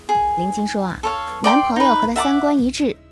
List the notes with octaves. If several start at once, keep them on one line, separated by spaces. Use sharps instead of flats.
G#4
A4 C#5 F5
D5 G5 A#5 C6
D#4 B4
E5 F#5 A5 D6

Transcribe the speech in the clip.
林晶说啊，男朋友和她三观一致，